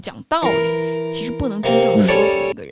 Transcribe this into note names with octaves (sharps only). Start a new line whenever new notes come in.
E3 A#4
C3 A#3 C4
G3 C#4 A4 C#5 D5